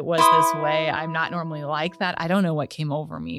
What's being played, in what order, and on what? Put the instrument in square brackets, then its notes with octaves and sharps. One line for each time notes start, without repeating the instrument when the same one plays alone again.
[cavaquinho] E4 B4 C6 D#6